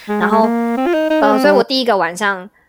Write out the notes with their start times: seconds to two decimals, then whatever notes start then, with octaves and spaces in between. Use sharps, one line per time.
0.09 G#3
0.21 G#3
0.31 G#3
0.43 A#3
0.77 C4
0.86 F4
0.94 D#4
1.10 D#4
1.21 C#4
1.32 C4
1.44 G3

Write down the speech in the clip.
然后呃，所以我第一个晚上